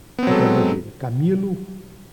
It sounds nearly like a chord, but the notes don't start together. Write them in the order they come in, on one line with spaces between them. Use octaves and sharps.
B3 C4 F#3 A4 G#3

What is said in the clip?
através dele. Camilo